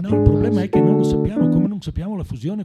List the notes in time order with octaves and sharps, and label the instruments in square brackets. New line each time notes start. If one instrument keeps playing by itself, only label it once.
[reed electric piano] G#2 G#3 D4 G#4
D3 A3 D4 F#4 A4
E3 B3 D4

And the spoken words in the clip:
No, il problema darsi. è che non lo sappiamo, come non sappiamo la fusione.